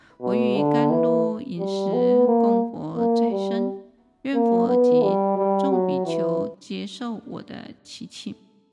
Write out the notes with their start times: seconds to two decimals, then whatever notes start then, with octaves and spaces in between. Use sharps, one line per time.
0.22 B2
0.56 D3
0.90 E3
1.59 G3
1.93 B3
2.27 A#3
2.96 A#3
3.31 G3
4.34 A#3
4.68 B3
5.03 G3
5.38 G3
5.72 F#3
6.06 E3